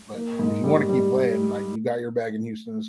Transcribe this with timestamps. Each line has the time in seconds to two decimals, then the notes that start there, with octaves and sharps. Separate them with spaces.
0.14 A#3
0.39 G#2
0.64 G3
0.89 G3